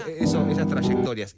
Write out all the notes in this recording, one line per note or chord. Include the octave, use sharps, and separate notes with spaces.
G2 E3 B3 D4 A#4
B2 G3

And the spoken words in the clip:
eso, esas trayectorias.